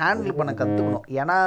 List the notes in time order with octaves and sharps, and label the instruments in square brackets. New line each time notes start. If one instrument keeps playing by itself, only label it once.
[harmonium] F#2
C#3
D3
A2
G#2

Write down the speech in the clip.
ஹேண்டில் பண்ண கற்றுக்கணும் ஏன்னா